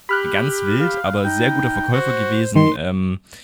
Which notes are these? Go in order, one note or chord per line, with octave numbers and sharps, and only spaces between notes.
G4 B5 F6 F#6
F5
D#4 G5
F#4 C5
D#3 C6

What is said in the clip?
ganz wild, aber sehr guter Verkäufer gewesen. Ähm,